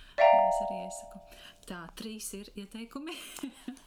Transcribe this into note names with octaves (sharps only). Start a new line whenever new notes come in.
D5 E5 F5 G5 A#5